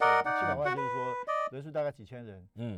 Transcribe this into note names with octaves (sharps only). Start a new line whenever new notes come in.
A#4 D5 D#5 F#5
D#4 D5 F#5
F#4 F#5
B4
D5 D#5